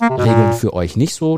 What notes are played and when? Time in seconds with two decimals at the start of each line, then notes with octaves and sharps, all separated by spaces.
0.02 A#3
0.10 C3
0.18 B2
0.26 A#2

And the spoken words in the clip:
Regeln für euch nicht so.